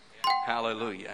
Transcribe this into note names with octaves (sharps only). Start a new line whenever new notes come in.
F#5 G5 C6